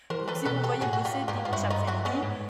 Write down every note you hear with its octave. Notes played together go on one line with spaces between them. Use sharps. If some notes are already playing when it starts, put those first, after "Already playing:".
E3 A#4 C5
A4 B4
B2 A4 B4
G4 A4
A2 F#4 G#4
F#4
F4 G4
G#2 F4 G4
F4
G2 E4 F#4
D#4 F4
E4 F#4
B3 C#4
G#2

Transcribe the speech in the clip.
Donc si vous me voyez bosser dimanche après-midi